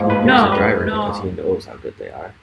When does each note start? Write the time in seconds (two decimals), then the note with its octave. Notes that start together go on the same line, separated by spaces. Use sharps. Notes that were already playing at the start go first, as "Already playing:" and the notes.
Already playing: G#2 F3 A#3
0.10 B4
0.31 A#4
0.52 B4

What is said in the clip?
He picks No, a driver no. because he knows how good they are.